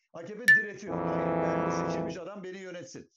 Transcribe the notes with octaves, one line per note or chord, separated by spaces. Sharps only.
A6
A#1 F2 E3